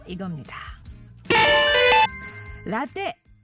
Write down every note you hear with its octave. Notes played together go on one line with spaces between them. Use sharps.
A#4 A5
D5
B4
A5